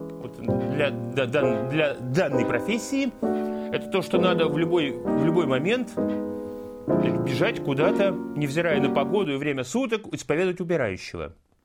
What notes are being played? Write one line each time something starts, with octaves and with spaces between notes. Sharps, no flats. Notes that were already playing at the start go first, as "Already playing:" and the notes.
Already playing: E3 G#3 C#4
A#2 G3 C4
C4 F4 G#4 C5 E5
C4 D#4 G4 B4
A3 D4 F#4
F3 G#3 B3
G3 A#3 D#4 G4
G#3 B3 D#4 G#4
D3 F3 G#3 C4 E4
F#3 A#3 C#4 F4 A#4
G3 A#3 C#4 F#4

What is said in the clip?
вот для, для, для данной профессии. Это то, что надо в любой, в любой момент значит, бежать куда-то, невзирая на погоду и время суток, исповедовать убирающего.